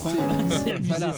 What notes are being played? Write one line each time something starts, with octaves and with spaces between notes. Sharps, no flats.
G#2 E3 B3 C#4 E4 G#4
B2 G#3 D4